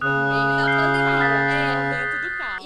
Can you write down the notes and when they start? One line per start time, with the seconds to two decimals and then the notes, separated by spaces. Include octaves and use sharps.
0.01 C#3 D#6 F#6
0.63 F6 G6 C7
1.20 F6 A6 B6